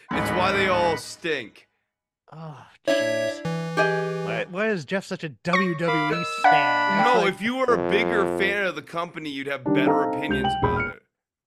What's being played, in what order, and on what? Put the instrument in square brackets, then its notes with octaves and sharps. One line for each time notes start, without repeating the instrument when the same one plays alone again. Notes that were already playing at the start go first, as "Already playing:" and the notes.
[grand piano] D1 A1 G#2 [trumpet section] D#5 F#5 B5
[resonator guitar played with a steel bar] D4 E4 [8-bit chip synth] C#5 E5
[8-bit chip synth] E3
[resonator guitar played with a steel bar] G4 G#4 D#5
[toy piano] C#5 [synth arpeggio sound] C#6 A#6
[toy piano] A#4 [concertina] F5 B5 D6
[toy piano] D#5 [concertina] E6
[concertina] D4 B5 [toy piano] D#5 F5 [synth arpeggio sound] F#5
[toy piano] D#5
D5 G5 E6
[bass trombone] F2
[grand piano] D3 D#3 G3 D4
C4 D#4 A4 F5 A#5
C#2 C3 G6 F7
G5 F#7
E1 A#2 G#4 B5 G6
F6 C#7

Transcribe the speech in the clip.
It's why they all stink. Oh, jeez. Why, why is Jeff such a WWE stan? That's no, like, if you were a bigger fan of the company, you'd have better opinions about it.